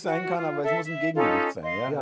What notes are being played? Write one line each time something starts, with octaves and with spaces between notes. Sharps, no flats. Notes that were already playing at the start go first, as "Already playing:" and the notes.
F#4
F4
A4 E5
E5
C#4 D#4 F4 A4
D#5 F5 C6